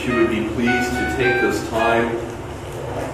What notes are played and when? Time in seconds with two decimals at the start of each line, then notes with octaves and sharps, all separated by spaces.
0.10 D#5
0.67 F#5
0.95 F#5
1.23 G5
1.79 G#5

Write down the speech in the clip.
you would be pleased to take this time